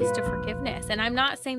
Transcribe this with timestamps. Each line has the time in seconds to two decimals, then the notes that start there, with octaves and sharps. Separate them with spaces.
0.01 G2 A#2 F4 B4
0.26 E1 A#1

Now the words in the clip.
us to forgiveness. And I'm not saying